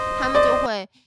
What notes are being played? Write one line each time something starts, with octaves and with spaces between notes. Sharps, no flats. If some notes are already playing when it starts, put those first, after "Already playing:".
Already playing: C5 D#5
C5 D5